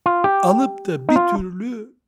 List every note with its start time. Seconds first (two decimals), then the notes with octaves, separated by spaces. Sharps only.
0.06 F4
0.24 G4
1.09 D#4
1.16 F4